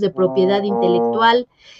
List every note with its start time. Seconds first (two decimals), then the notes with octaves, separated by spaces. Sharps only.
0.15 C3
0.69 A#2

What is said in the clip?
de propiedad intelectual.